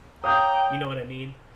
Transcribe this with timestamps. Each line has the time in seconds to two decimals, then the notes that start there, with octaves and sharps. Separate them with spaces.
0.24 C#5 F5 G5 A#5 D6 D#6 G6